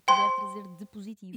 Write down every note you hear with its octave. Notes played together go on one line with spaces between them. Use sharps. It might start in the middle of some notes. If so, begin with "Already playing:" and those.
C5 G5 C6